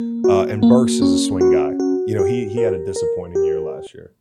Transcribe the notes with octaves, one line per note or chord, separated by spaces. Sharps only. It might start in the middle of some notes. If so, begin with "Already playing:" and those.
Already playing: A#3
F#4
A#3
C#4
F#4
F#4
G4
A#4
A#4
G4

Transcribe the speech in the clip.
Uh, and Burks is a swing guy. You know, he he had a disappointing year last year.